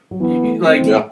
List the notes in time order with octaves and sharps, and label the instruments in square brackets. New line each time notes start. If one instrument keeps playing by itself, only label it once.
[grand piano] F#3
[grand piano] E3 [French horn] B3
[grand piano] A3
[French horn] C4
[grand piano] E3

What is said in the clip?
Like, Yeah.